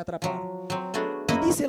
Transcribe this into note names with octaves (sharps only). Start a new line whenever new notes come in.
F3 F#3
F#3 C4
A3 B3 D4 F#4 G#4
F#2 A#3 E4 F#4 D#5 B5